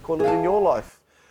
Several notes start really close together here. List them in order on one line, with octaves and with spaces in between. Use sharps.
G#4 F5 A5